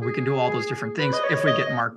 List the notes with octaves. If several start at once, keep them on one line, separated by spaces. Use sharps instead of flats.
G#4
B4
D#5
C#5
D#5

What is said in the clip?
we can do all those different things if we get mark